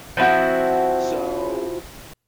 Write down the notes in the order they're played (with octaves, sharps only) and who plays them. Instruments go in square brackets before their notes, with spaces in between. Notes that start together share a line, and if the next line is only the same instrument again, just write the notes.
[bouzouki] F3 C4 E4 F#4